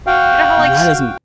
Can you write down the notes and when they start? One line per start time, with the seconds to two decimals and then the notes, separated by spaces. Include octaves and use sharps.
0.07 F#4 F5 G5